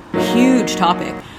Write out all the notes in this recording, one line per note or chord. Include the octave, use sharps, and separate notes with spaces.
F#3 A#3 D#4 F#4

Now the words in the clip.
huge topic